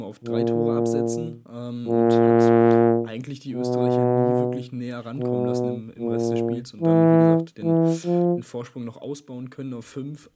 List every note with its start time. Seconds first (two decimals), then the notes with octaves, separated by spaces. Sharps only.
0.24 A#2
1.88 A#2
3.53 B2
5.17 B2
5.99 A#2
6.81 E3
7.64 E3
8.05 F3